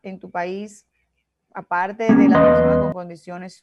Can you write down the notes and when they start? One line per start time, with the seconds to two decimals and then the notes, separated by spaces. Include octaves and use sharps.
2.09 A#3 C#4
2.35 E2 B4 D#5 F5 C6